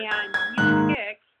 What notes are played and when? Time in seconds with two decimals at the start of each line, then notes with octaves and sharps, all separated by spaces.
0.11 G#6
0.34 G#6
0.58 G#2 D#3 A#3 F#6